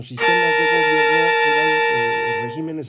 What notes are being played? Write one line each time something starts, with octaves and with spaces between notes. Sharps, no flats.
A#4 A5